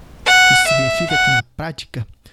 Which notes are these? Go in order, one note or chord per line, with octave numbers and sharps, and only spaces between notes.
F#5
E5
F#5